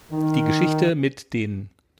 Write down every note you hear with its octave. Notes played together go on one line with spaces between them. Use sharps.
D#3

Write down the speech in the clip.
Die Geschichte mit den